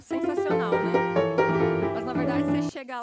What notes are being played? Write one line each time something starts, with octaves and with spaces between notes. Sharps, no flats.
E4
F4
G4
F3 F4 A4
G4 A#4
F3
G4 A#4
E3 A4 C#5
G4 A#4
E3
G4
F4 A4
E3 E4 G4
E3 D4
C#4
D4
E3 D4